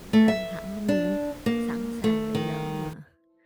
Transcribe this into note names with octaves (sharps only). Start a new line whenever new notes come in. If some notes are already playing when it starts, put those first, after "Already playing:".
A3
E5
D4
A#3
A3
D#3